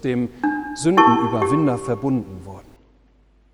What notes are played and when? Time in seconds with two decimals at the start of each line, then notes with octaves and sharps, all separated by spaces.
0.44 D4
0.97 E4 G4 A#4 A5 C#6
1.42 G4